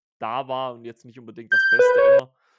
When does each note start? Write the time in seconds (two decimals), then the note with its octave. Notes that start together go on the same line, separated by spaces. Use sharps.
1.52 G6
1.79 B4
1.98 C#5